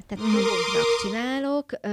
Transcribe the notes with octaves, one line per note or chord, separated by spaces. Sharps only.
A#4 C6 D6 D#6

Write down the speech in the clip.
Tehát mm. magunknak csinálok,